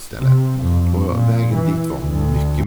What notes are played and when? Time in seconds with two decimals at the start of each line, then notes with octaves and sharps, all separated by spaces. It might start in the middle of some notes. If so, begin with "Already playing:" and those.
0.20 C3
0.64 F2
1.06 A#2
1.53 E3
1.99 D2